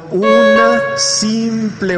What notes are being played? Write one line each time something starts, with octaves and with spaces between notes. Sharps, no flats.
C#5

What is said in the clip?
una simple